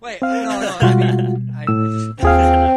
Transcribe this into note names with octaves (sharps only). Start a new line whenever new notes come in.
C4 F5
B2 G3 G#3 F4 F#4
A2 E6
D#2 C4 F4 G#4 F5